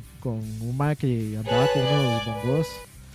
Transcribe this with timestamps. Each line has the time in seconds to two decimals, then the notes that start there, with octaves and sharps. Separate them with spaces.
1.46 G#4 B4 C#5 A5 F#6
1.85 D5 G#5
2.36 B4